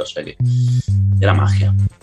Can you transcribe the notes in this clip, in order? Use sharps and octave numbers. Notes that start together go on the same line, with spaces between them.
B2
G2